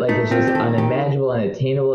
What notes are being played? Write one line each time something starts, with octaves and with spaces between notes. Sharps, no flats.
A3 D#4
C4 F4
G4
D#3 A4
D#3 G4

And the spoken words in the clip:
Like it's just unimaginable, unattainable.